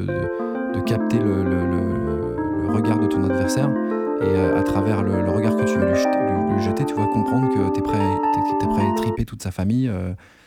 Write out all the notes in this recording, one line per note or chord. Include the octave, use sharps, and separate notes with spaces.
F4 C5
A4
A#3
C4 C5
F4
A3
D#4
G4
C4
C4 C5
F4
A3
F4
A4
D4
D#4
G4
A#3
D#4
G4
C4
C4 C5
D#4
A3
F4
A4
D4
G4 A#4
D4
C5
D4
F4
A4
A#3
D#4 D5
G4
A3
G4 C5
C5
C4
D5
C4 D#5
D#4 G5
G4
A3
F4
A4
D4
G4 A5
C4
C4
G4
D4
D4
A4 A5
A#5
D4
A#5
D4 A5
D4 A5
G4
A3
F4 A#5
A4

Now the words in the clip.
capter le, regard de ton adversaire et à, à travers le, regard que tu vas lui, jet- lui- lui jeter, tu vas comprendre que tu es prêt, à- prêt à triper toute sa famille, euh,